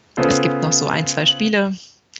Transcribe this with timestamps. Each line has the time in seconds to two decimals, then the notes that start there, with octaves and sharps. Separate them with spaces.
0.17 C#3 B3 F4 A4 C5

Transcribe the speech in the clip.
es gibt noch so ein, zwei Spiele